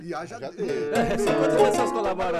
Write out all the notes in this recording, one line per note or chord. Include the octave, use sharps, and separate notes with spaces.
D3
A#3
D3 D#3 E4
D#2 G#4 A#4
C#4 F4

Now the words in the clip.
E haja Haja dedo. dedo. São quantas Todo pessoas colaboram?